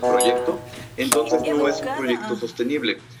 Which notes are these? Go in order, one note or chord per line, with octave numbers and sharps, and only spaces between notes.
B2
A#2
B2
C#3
D#3